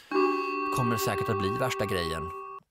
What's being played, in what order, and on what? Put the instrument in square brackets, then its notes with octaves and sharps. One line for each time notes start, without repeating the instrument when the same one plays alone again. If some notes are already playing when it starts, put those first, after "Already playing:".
[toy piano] D4 F#4 [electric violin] G4 [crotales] C#6 D6